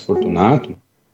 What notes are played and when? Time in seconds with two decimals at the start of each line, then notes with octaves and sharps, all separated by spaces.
0.10 G#4
0.16 F#4
0.21 A3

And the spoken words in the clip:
Fortunato,